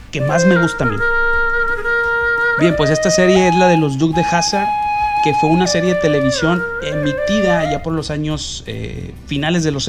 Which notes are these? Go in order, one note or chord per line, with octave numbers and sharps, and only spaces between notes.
D5
C5
A#4
A#4
G#4
A#4
G#4
A#4
D#5
D5
D#5
G#5
G#5
G#5
D5
A#4
C5
D5
C5
D5
D#5
F5